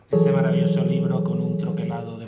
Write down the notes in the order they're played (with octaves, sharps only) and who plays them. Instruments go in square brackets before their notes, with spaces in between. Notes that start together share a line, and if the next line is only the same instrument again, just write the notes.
[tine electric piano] E3 F#3 G#4 A4 C#5